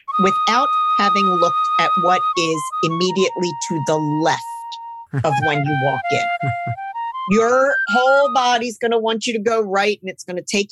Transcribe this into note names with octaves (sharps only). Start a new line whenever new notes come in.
C#6
D#6
C#6
C6
D#6
C#6
A#5
C6
A#5
G#5
G5
F5
G5
F5
F5
G5
A#5
C6
D#6
F6
G6
F6
F6
D#6